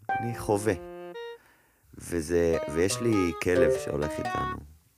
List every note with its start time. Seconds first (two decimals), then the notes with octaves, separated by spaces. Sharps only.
0.09 G5
0.23 F3
1.14 A#4
2.53 D#4
2.90 B2
3.13 G#4
3.56 C3
3.75 D3
4.02 D#4
4.25 F#4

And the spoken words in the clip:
אני חווה. וזה, ויש לי כלב שהולך איתנו,